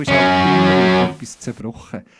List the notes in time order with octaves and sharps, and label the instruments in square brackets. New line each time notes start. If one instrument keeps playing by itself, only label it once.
[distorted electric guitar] F#3 C#4